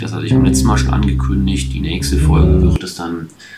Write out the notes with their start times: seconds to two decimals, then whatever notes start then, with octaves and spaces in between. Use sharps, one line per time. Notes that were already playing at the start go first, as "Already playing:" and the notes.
Already playing: A2
0.31 C2 C3
2.00 C#2 C#3
2.21 D#2 D#3
2.42 F#2 F#3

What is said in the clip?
Das hatte ich beim letzten Mal schon angekündigt. Die nächste Folge wird es dann